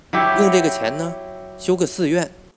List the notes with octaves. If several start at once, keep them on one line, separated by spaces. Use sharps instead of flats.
F#3 E4 G4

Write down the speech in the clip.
用这个钱呢修个寺院，